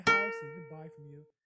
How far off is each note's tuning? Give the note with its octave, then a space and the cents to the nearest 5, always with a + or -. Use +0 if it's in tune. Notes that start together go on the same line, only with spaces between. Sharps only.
A#4 -30